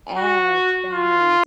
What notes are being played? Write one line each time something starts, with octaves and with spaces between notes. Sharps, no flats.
F#4
F4